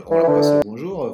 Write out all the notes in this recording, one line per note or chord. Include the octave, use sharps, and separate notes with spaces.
E3
E3
D3